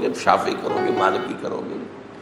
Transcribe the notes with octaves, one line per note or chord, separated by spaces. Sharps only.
G#4
F#4
F#4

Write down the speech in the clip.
گے شافی کرو گے، مالکی کرو گے۔